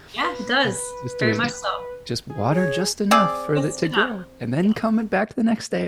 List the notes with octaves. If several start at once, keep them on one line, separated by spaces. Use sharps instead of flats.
B4
G#4
C#5
C4 G#4 D5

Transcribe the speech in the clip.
Yeah, it does. Just Very doing- much so. Just water just enough for it to grow and then come back the next day